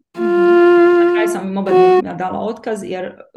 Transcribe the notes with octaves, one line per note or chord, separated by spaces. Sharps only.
F4
F#4